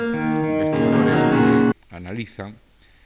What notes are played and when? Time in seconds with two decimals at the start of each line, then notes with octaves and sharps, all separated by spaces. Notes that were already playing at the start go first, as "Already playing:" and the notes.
Already playing: A#3
0.14 D#3
0.44 D#3
0.73 A#2 C#3 A#3
0.92 B2 D#3
1.03 A#3
1.12 D#3 F#3
1.32 A#2 C#3 F#4